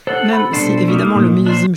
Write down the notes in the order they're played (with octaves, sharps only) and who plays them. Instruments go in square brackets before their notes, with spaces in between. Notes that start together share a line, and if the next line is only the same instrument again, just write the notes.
[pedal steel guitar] A4 F#5 [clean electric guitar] C5
[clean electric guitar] B5
[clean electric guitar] B2 D4 [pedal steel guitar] G3 A4 C5
[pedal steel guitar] A3 A#3 D#4
[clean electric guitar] A#2
[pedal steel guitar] D4 C5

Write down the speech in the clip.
Même si évidemment le millésime